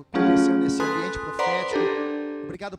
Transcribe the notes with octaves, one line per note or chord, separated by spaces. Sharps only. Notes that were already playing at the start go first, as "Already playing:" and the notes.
F3 F#3 A3 C#4 F4 G#4
A4 B4 G#5 C6 D#6 F#6
B4 C5 D5 F#5 A#5 C6
D4 G4 A4 A#4